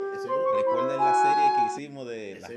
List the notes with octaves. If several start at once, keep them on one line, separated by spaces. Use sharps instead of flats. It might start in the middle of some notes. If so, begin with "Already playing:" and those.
Already playing: G4
C5 C6
C#6
C6
E4 B5
C6
F#4 G#5
F#4